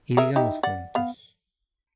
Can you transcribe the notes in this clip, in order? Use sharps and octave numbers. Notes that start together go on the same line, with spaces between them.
G#4 A#4 E5
D#4 E4 G4
D5 F#5
B3 F5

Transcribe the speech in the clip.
Y digamos juntos,